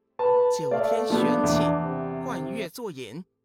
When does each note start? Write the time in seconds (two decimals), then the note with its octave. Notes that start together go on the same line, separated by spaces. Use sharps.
0.19 B4 A5
0.71 A3 D5 F5
1.10 F3 A3 B3 D4
1.43 E2
1.84 C3